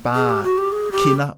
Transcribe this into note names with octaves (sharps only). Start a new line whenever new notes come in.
G#4
G4
F#4
G4
G#4
G4